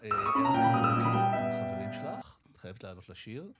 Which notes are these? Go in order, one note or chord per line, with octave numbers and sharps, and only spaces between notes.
E6
D#6
C#6
C#4 B5
A#5
A#2 G5
B5
G3 D#6
E6
A#2 D#6
B5
G3 G5
B3 E5